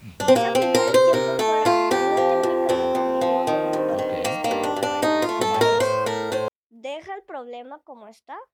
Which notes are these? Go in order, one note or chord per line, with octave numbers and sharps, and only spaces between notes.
D4
C4
C3 A#3
C4
F3
A#4
C3
C5
C3 A#4
A3 A4
A3 F4
F2 G4
F3
F2
F2 C4
F2
F3
D#3
G2
D#3
D#3 A#3
A#3
G2
D4
G2
D4
A3 D#4
F4
A3
A4
A2
A#4
A2 C5
A3 A#4
A2 C5